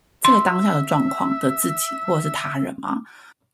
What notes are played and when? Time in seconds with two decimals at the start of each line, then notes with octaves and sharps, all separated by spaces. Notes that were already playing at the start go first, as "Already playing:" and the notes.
0.25 E5 C6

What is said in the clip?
这个当下的状况的自己或者是他人吗？